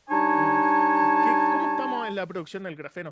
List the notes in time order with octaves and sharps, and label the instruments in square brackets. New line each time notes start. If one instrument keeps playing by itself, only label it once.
[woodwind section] G3 D4 D#4 C#5 G#5 A5